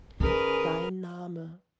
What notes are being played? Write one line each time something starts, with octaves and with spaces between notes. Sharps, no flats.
D#3 C#4 G#4 A#4 B4